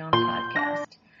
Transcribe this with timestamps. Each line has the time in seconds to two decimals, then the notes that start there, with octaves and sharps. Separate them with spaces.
0.13 A#2 C6 G6
0.56 D4 A#6